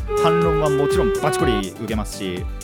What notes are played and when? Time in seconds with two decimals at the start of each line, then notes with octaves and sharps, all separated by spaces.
0.10 G#4
0.65 G4
1.21 F#4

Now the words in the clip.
反論はもちろんバチコリ受けますし